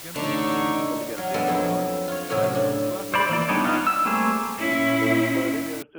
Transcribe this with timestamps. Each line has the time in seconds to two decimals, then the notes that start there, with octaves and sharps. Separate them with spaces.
0.16 A1 D3 A3 D4 D#4 C#5
1.16 F#3 F5
1.34 G3 G#3 B3 D4 F4 A4
1.47 F2 F#3 E4
2.08 F4 C#5
2.29 A2 C3 F#3 C#4 E4
2.55 D4
3.14 C5 D5 B5
3.29 E3 A#3 D5
3.49 G3 B3 D4 D#4 C#5
3.64 B3 D#4 F4
3.87 E6
4.05 G3 A3 A#3 C4 G#4
4.59 A#2 C#4 E4